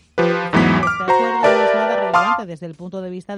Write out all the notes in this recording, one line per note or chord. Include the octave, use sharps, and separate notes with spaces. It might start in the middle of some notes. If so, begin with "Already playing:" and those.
F3 G4 B4
E2 G#2 E3 F#3 B3 B6
D6 F6
F#4 C5 A#5
G4 A#4 B4 D5 E5 A5
F5 A5 C6 D6 D#6 F6